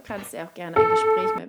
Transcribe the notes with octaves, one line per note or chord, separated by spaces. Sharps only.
A4